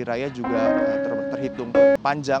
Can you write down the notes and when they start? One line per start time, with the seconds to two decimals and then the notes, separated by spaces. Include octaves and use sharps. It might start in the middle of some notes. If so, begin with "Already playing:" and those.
0.44 C4
0.55 C#4
0.65 D#4
0.77 C#4
1.75 C#4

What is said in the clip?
raya juga ter terhitung panjang